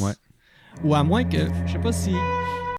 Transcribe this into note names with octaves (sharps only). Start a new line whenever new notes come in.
F2 C#3
B4